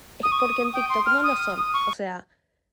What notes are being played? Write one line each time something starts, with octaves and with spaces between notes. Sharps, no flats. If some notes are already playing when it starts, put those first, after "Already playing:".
D#6
C#6
D#6
G5
C6
F6
D#6
C#6